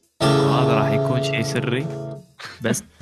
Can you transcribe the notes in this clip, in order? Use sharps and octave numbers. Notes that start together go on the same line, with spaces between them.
E2 A2 C#3 A3 G4 A5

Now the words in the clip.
وهذا راح يكون شيء سري. بس